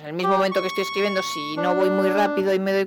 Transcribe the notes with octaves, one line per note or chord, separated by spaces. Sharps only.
G4
C#6
D4